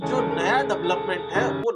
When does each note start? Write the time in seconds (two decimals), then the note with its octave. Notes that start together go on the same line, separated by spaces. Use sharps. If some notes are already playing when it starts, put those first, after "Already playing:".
Already playing: D#2 C#3 E3 G#3 C#4 A4
0.11 A4
0.17 A#4
0.31 A#4
0.40 G#4
0.43 A4
0.84 A4
0.96 G#4
1.34 F#1 F#2 D#3 G4